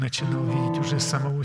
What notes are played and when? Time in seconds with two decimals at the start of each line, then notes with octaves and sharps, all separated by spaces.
0.18 C3 E3
0.47 D3 B3 A4
0.76 B1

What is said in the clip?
начинал видеть уже самого